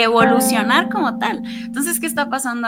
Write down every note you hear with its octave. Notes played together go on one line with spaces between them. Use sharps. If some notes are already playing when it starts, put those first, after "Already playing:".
F#3 G#3 A#3 C4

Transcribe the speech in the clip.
evolucionar como tal. Entonces, ¿qué está pasando